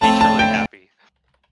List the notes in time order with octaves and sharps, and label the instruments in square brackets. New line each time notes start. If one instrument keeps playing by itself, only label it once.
[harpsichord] A2 F3 A3 C4 F4 [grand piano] A5
[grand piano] A5
G5